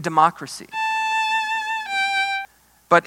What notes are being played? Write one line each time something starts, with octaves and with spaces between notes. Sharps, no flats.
A5
G5